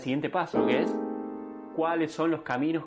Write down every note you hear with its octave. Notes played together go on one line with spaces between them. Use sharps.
A3 A#3 C4 D#4 G4 G#4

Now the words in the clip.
siguiente paso, que es cuáles son los caminos